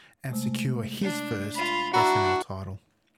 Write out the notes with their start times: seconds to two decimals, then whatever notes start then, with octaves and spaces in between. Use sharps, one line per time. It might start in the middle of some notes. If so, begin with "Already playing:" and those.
0.30 C3 G#3 A3
1.02 D4
1.54 F4 B5
1.93 D4 E4 F#4 A#5 B5 E6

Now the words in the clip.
and secure his first SNL title.